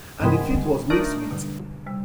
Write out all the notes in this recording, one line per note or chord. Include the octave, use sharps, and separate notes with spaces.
G2 C3 D#3 G#3 B3
A3 D4 D#4 A#4 D5